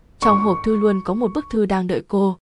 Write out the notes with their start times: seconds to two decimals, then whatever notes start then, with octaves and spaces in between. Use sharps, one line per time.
0.22 C#6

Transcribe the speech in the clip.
Trong hộp thư luôn có một bức thư đang đợi cô.